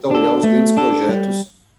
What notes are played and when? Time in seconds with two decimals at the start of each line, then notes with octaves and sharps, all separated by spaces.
0.11 D4 A4
0.43 A3
0.77 D4 A4
1.09 G3